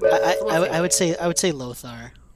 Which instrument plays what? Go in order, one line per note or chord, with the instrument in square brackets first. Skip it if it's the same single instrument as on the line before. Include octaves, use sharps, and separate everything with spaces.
[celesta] A4 C#5 D#5